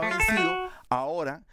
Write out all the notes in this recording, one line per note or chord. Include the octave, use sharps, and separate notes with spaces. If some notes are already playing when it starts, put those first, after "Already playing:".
A3
F4
A4
A3
F#4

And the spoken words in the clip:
ha vencido, ahora